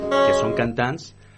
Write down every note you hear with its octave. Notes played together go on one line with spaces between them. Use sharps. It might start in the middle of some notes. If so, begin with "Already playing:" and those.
Already playing: F#2 C#3 G#3
C#4